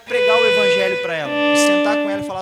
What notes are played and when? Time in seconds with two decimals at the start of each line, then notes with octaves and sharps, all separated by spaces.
0.12 B4
1.25 D4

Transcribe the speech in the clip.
pregar o evangelho para ela. De sentar com ela e falar